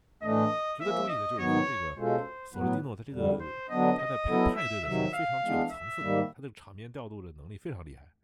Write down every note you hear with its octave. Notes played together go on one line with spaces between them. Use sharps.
A2 E3 A3 D4 D#5
F3 A#3 C#4 E5
D#5
G#2 D#3 F#3 B3 C#5
B2 G#3 C#4 F4 A4 C5
A2 F#3 B3 B4
F2 D3 G3
C5
D3 F#3 B3 D4 D#5
D#5
F#3 B3 E4 A4
E5
C3 D#3 F#3 E5
F5
E3 G#3 B3 D4
E5
G#2 D#3 G3 A#3